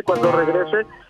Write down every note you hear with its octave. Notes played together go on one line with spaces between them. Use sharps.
F4
A#3
D#3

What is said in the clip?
y cuando regrese